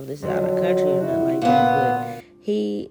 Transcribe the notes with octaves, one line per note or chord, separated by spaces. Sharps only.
F2 D3 F#3
E4 F#4
A#2 A#3 B3